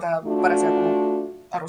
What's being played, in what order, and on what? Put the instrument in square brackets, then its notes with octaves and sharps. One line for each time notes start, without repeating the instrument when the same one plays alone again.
[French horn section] A3 D4 F4 F#4